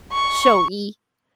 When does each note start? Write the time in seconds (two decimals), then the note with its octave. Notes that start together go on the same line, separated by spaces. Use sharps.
0.13 C#6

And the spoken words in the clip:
兽医，